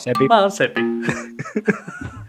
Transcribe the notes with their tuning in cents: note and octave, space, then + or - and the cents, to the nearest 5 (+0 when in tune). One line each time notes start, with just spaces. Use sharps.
A3 +0 D6 +0
A#3 +15 F4 +0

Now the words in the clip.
Sepi. mä oon Sepi.